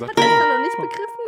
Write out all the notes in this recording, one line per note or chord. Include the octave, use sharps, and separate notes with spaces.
A#4 B5